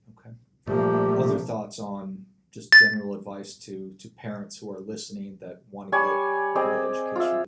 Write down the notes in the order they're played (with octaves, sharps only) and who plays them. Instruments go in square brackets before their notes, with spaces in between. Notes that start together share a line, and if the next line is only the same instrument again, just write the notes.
[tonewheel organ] A#2 G3 A3 [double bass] F3 A#3 [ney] G4
[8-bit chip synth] A6
[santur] G3 C#5 D5 G#5
C4 G#4 D5 D#5
F4 E5